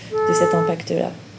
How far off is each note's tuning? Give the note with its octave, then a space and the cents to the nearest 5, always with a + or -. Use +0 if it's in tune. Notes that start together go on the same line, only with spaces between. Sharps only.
A4 -20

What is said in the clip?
de cet impact-là.